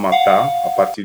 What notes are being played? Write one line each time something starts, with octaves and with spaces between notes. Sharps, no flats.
F5 F#5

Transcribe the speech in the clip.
matar, a partir